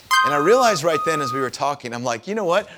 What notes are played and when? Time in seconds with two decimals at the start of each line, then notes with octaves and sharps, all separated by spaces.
0.11 C6 D#6 G6
0.92 D#6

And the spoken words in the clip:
And I realized right then as we were talking, I'm like, you know what?